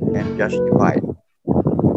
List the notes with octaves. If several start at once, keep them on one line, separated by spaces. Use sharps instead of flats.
F#1 A4
F#3
B4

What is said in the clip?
and justified.